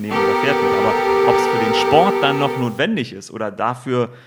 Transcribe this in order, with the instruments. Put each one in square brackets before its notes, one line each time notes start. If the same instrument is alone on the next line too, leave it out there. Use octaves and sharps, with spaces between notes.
[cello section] B3 G4 A4 A#4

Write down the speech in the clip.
nehmen unser Pferd mit. Aber ob es für den Sport dann noch notwendig ist oder dafür